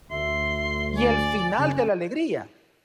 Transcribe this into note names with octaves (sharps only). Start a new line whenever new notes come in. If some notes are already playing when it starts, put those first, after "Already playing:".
D2 E5 C6
D5 G#5
F#2 C#3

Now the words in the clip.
Y el final de la alegría